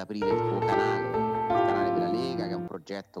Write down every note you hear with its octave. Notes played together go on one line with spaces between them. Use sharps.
A#4
A#2 A4
A4
A#2 G4
A3 A4
A4
F4
E4 G4
F4
F3
F3